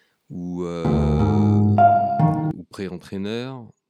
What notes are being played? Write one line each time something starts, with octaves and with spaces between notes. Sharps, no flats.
D2
G#2
F5
D#3